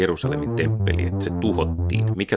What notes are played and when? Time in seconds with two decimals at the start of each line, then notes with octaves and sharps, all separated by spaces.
0.23 C3
0.30 D3
0.46 A#2
0.62 A2
0.79 G2
0.90 E2
0.96 F2
1.12 G2
1.29 F2
1.45 F2
1.61 E2
1.78 F2
1.94 A2